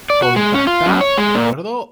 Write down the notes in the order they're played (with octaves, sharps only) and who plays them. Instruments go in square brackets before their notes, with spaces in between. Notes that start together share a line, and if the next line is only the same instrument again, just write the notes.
[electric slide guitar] D5
F#4
G#3
C#4
F4
F#2
C#5
G#3
A#2